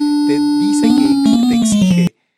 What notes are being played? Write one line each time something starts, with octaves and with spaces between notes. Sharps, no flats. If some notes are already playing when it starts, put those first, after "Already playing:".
Already playing: D4
A#3
B3
C4
C#4
A3
A#3
B3
A#3
A3
G#3
F#3
F3